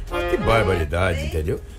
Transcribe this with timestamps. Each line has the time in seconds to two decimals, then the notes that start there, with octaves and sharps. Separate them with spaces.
0.11 F3
0.41 C3 G3 G#3 G#4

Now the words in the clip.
Ah, que barbaridade, entendeu?